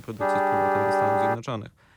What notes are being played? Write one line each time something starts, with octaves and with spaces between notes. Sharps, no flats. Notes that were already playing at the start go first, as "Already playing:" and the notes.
G3 D4 G4 G#4